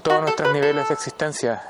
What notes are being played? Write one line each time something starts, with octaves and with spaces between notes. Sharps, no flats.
F#4
A4
B4
A4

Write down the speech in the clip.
todos nuestros niveles de existencia,